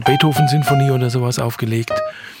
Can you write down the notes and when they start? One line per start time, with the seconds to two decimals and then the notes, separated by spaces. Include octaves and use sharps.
0.06 G5
0.36 F#5
0.67 F5
1.90 D#5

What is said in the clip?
Beethoven-Sinfonie oder sowas aufgelegt